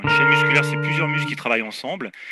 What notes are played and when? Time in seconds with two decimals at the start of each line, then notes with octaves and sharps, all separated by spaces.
0.04 D3 A#4